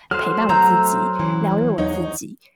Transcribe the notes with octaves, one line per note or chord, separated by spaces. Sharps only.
F#3 A4 C5 F6
A3 B3 A#5 E6 G6
E3 C#4
E2 B3 D#4 C#5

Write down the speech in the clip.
陪伴我自己，疗愈我自己。